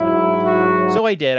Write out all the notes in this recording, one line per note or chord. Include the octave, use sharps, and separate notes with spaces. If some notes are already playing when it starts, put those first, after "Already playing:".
Already playing: G#2 F#3 E4
F#4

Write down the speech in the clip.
time. So I did.